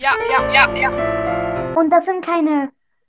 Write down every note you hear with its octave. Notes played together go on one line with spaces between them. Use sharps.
A4
A#4
C5
A1 D5
F3
D5
A2 E5
F3 F5
C3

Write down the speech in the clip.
Ja, ja, ja, ja. Und das sind keine